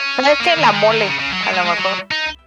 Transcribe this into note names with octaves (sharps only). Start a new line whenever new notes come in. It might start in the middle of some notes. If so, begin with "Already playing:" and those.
Already playing: C#4
A#3
D#3
D#3
D#3
C#3
C#3
F#3
G#3
G#3
G#3
F#3
D#4